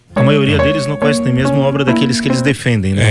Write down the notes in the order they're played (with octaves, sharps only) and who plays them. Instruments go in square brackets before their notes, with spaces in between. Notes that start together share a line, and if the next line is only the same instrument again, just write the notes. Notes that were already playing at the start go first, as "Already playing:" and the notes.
[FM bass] G#3 [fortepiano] C#5
[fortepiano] C#5
[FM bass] A#3 [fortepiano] C#5
[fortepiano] C#4
[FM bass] A#3 [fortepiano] E4
[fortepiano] C4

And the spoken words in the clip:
A maioria não. deles não conhece nem mesmo a obra daqueles que eles defendem, né?